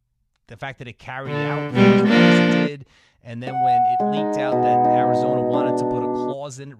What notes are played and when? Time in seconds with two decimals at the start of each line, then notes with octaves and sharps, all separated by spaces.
1.27 D3
1.74 B2 G3 G#3
2.07 F3 A#3 D4
3.47 F#5
4.00 G#3
4.17 D#4
4.52 B2
4.84 D#4
5.53 D4